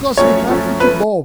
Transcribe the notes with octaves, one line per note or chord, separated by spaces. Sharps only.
F#2 F3 A3 C#4 C#5
F#2 F3 A3 C#4
F3 A3 C#4 B4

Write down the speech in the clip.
classificar futebol